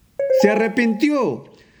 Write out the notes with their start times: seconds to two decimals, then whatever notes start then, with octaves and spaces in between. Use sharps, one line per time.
0.19 C#5
0.30 C5
0.40 G#5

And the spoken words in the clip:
Se arrepintió